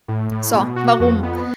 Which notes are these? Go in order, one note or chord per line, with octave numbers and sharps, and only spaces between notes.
A2
A2
B2
F#4
F2
B3